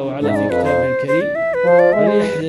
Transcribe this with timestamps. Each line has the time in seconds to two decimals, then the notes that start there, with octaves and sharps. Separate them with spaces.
0.21 G#2 A4
0.29 E5
0.36 D5
0.50 F2 B4
0.64 C5
1.08 C5
1.21 D5
1.35 E5
1.54 B4
1.64 F3 C5
1.79 D5
1.93 G#3 E5
2.07 C5
2.22 B4